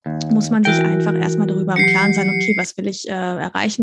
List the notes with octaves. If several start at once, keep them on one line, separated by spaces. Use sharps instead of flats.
D#2
E3 F#4 A#4 G5
F#3 G4 C7 C#7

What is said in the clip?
muss man sich einfach erstmal darüber im Klaren sein, okay, was will ich äh, erreichen